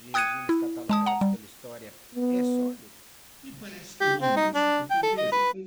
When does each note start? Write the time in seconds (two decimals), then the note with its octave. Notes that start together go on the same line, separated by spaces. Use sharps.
0.14 G5 D#6 F#6 G#6 C#7 D#7
0.49 E4
0.89 G#3 A5 D#6
1.06 F#5 A#5
1.21 G3
2.15 B3
4.01 G4
4.22 C4
4.36 D#4
4.55 D4
4.90 G5
5.03 A4
5.18 D#5
5.32 B4